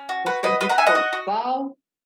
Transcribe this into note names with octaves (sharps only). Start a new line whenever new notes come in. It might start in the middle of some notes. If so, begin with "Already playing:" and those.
Already playing: C#4
F#4
F#4 B4
F#4 B4 D#5
B3 B4 D#5
F#5 A#5
D#4 E5 G#5
D#5 F#5
F#4
F#4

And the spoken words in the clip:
ну, сходи в спортзал,